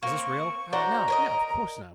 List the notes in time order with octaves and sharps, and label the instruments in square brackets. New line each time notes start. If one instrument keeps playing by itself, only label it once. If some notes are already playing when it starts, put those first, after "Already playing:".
[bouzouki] A#3 C4 [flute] C#6
[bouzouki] D4 F#4 C5 [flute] A#5
[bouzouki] A#4 C#5 D#5